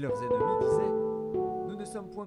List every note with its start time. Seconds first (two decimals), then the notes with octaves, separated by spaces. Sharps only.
0.09 B4
0.31 B4
0.40 A4
0.61 G4
0.72 D#3 A4
0.77 A3
1.34 F#4